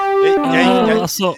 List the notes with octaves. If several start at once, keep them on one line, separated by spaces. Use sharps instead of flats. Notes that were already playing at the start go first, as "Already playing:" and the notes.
Already playing: G4
D4
C4
B3
A3